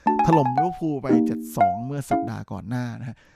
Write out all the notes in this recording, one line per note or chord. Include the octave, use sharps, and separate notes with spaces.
A3 D4 F#4 A5
G#5
A5
G#5
F#5
A#3 D#4 G4
F5
C#4 E4 G#4 F5